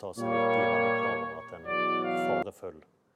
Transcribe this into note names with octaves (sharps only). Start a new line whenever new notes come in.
A#2 G3 A#3 C#5
E2 B2 F#3 D5
F5